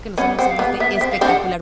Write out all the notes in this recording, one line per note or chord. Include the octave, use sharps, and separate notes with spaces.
B3 C#4 F#5
C4 F#5
F5
B3
B3 E5
E5
C4
F5
C4 D4
F#5